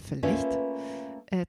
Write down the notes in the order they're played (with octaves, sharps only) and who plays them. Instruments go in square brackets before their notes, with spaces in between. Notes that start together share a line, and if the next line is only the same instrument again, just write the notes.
[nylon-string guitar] A3 A#3 C#4 F4 B4 E5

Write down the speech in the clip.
vielleicht äh,